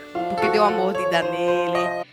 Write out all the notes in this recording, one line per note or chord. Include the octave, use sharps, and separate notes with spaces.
F3 F4
A4
F#4
A4
F3 C#5
C5
C5
D#5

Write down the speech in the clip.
porque deu uma mordida nele.